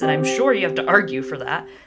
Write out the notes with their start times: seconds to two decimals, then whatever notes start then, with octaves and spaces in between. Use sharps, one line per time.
0.02 C4 G4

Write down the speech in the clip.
And I'm sure you have to argue for that